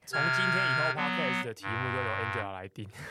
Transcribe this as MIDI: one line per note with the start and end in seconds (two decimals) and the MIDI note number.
0.13 0.91 48
0.13 0.91 89
0.13 0.91 92
0.96 1.41 54
0.96 1.41 59
1.62 2.40 43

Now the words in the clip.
从今天以后，podcast 的题目都由 Angela 来定。